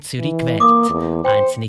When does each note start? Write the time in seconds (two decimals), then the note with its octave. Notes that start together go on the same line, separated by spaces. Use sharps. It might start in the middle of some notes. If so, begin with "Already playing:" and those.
0.20 E3
0.60 A#3 D6 D#6
0.90 E2
1.25 C5 G5